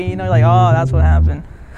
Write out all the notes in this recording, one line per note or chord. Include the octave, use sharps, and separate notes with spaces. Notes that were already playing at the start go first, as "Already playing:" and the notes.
G2
A#2
C3
D#2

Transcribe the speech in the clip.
You know, like oh, that's what happened.